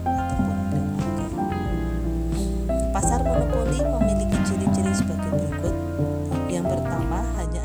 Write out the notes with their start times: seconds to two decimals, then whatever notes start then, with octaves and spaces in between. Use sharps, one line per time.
0.06 C4 G5
0.39 G2
0.72 D3
1.05 E4
1.38 G3 G5
1.72 E3
2.04 E3
2.37 G3
2.69 C4 E5
3.03 E2 G5
3.26 E5
3.35 D3 D5
3.53 C5
3.68 D3
3.79 D5
3.85 E5
4.01 G2 E5
4.35 G2
4.67 G2
5.00 G2
5.32 D3 D5
5.66 E4
5.98 D3
6.31 C4
6.65 C3 E5
6.97 E4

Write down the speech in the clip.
ataupun black market. Pasar monopoli memiliki ciri-ciri sebagai berikut. Yang pertama, hanya